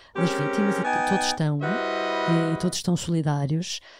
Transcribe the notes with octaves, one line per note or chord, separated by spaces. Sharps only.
G#3 C4 C#4 G4 A#4
B3 D#4 G5 G#5
G3 E4 F#4 B4 C5 D#5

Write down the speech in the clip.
das vítimas, e todos estão, e todos estão solidários,